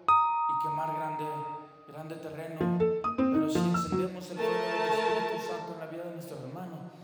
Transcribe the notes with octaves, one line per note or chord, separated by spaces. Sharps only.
A#5 D#6
F3
A4
D#6
C4
D#4
F3
E6
F#3
A3 A#4 A5